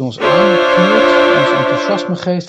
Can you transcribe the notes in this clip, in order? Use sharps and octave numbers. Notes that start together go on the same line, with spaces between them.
D4 F4 C5 C#5 E5